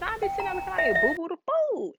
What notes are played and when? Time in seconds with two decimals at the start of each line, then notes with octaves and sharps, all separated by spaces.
0.23 G5
0.40 A#5
0.78 E5
0.95 E5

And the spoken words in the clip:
I'll be sitting there looking like boo boo the fool.